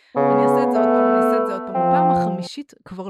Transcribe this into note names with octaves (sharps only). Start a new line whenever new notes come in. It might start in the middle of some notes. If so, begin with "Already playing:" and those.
C#3 B3
A3
F3 C4